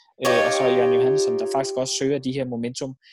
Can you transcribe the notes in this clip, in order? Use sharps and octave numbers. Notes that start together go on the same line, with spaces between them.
D#4 F4 G4 C#5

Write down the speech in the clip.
øh, og så Jørgen Johansson, der faktisk også søger de her momentum